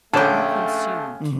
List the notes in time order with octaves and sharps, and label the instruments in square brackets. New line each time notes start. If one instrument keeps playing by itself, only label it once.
[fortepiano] A#1 D3 [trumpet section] A3 [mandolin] C#4 G5 [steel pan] C#5 A5